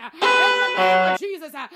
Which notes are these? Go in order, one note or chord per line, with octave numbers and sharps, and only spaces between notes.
B4
F#3